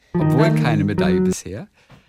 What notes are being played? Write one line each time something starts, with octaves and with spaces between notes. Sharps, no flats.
F3
D#3
F#3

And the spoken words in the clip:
Obwohl ähm, keine Medaille bisher.